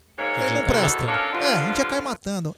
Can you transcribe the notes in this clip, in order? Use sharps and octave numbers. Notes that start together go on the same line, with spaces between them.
G#2 A#3 C#5
E2 B2 A4
C#4 D4 A4 A#4 C#5 F5
G2 D3 F3 D4 F4